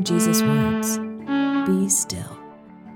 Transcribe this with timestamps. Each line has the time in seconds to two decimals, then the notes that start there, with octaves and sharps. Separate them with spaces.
0.08 A3
1.28 C#4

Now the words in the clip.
Jesus' words Be still.